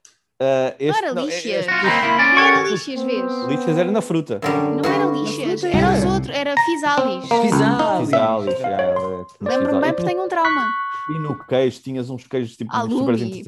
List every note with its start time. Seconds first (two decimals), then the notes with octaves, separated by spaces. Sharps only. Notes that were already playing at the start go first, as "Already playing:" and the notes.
1.68 F4 F#4
1.84 A#3 C4 D#4 B5 C6
2.03 A#3 E4
2.19 C#4 D5
2.37 A4 A#4 F#5 C#6 G#6
2.96 B3 C4
4.42 F#2 D3 G3
4.83 G2 F#4 B4
5.73 C2 A2
6.57 A#5
6.98 C4
7.31 A#3
7.52 C#2
7.79 D#4
8.13 E5
8.47 C5
8.64 F5
8.79 C#5
8.96 C6
9.46 C5 D5
10.45 C#6 F#6 B6